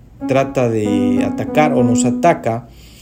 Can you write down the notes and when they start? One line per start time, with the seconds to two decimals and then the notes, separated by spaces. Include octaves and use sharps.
0.21 C#4
0.85 B3
1.16 C#4
1.47 B3
1.79 B3